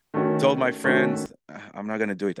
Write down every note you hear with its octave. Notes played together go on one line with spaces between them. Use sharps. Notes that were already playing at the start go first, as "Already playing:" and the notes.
D#3 A3 C#4 F#4
D#3 A3 C#4 F#4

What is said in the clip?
told my friends, I'm not to do it.